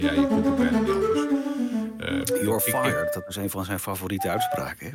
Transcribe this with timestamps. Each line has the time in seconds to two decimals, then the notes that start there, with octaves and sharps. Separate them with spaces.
0.01 D4
0.15 C#4
0.30 A3
0.44 C#4
0.57 B3
0.72 A3
0.87 G4
1.01 A4
1.14 D4
1.29 C#4
1.43 D4
1.57 B3
1.71 A3
2.09 C#4
2.29 B4
2.57 D5
4.19 G5
4.37 F#5
4.51 D5